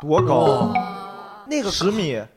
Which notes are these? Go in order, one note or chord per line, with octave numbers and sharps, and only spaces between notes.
A#2 F#4
G#4
F#3 A#3
F#5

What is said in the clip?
多高？那个十米。